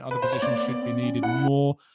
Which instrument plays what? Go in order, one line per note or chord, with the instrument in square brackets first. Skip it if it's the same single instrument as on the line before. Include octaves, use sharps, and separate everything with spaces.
[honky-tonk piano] B4
C5
C#5
[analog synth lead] A#3 [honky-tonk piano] D5
[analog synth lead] B3
C4
C#4
[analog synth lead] E4 [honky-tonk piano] F#5